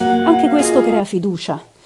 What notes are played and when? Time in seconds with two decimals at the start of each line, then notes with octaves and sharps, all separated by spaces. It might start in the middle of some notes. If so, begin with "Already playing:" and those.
Already playing: F#3 A#3 F#5
0.32 F#5
0.46 F5
0.59 F4 G#4 D#5
0.74 F5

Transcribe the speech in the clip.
Anche questo crea fiducia.